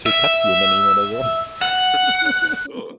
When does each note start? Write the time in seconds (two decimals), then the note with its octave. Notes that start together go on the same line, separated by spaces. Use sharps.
0.06 E5
1.61 F#5